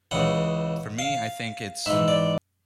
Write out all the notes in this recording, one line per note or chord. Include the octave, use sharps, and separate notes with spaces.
C#2 C#3 E3 F#5
F5
G#2 E3 E5
D5